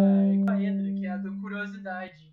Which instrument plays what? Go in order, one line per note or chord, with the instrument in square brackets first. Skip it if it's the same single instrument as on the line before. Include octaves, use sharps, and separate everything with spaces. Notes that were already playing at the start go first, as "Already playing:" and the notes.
Already playing: [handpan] G3